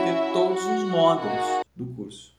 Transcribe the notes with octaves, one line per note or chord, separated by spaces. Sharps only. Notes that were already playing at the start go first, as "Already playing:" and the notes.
Already playing: C#4 E4 F#4 E5
F#4 F#5
A#3 D#4 F#4 G#4 F#5